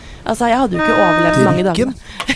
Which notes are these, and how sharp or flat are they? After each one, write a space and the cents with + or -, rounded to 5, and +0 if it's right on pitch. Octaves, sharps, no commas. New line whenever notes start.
D#4 -10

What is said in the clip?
Altså, jeg hadde jo ikke overlevd mange dager.